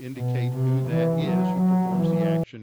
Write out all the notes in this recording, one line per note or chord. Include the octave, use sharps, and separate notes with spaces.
B2
C3
E3
F#3
F#3
E3